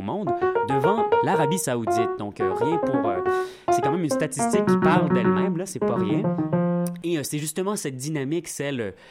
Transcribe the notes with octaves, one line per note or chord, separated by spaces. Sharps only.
F4
F#4
A#4
G#4
A#4
G#4
A#4
A#4
F4
F#4
F#4
G#4
A#4
G#4
C4
C#4
F4
F#4
F#4
F4
G#4
C4
A#3
G#3
F#3
F#3
D#3
F3
F#3
F#3
G#3
F#3
D#3
F3
D#3
F3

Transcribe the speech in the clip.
monde, devant l'Arabie saoudite. Donc euh, rien pour... c'est quand même une statistique qui parle d'elle-même, là, c'est pas rien. Et euh, c'est justement cette dynamique, celle euh,